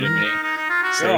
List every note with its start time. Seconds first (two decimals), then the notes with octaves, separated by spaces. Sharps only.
0.04 A#4
0.24 D#4
0.44 D#4
0.57 D#4
0.70 F4
0.83 F#4